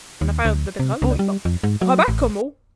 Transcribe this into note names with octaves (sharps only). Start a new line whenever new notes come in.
D#2
D2
C3
C#2
G3
F2
G#2
F#3
A1